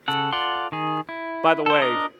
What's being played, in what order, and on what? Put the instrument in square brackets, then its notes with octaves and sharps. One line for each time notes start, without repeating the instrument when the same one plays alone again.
[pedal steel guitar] C#3 A4 F#5
F4 A4 D5 F#5 C6
D#3 G#4
E4
A4 C5
D4 A#4 D#5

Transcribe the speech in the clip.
By the way,